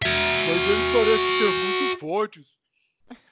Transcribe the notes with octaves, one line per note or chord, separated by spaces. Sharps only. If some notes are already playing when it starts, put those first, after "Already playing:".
F#4 E5